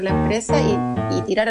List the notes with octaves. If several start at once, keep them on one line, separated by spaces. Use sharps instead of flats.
D#2 D#3
D#2 D#3
B2
A2 A3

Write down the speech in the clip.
de la empresa y tirar